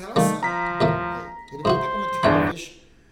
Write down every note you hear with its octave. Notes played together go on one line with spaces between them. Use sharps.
G3 A3 A#3 D#4
F3 A#5 B6
D#2 A2 A3
G#2 E4 F#4 C5
G1 E2 G#2 D4 E5 B5